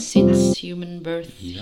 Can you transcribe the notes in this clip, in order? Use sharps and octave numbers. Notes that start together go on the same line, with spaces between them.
F2 C3 F3 G3 C4